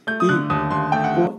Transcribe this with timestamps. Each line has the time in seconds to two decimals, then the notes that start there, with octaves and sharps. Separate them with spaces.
0.07 A3 G6
0.20 D#6
0.29 D3 F#6
0.50 D#2 D#6
0.70 D#2 C6
0.92 A3 G5
1.04 F#5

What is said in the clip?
и о